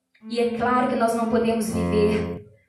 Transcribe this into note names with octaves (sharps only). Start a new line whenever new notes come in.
A3
A3
F2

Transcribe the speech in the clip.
E é claro que nós não podemos viver